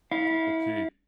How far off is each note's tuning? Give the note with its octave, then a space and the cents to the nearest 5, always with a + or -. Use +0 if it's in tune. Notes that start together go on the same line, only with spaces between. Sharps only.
E4 -25 F5 +0